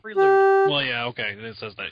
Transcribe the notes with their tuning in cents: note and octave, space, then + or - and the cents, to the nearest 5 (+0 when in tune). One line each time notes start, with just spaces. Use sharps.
G4 -10